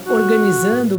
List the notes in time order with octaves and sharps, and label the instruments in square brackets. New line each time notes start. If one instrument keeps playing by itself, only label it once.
[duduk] F#4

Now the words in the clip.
tá organizando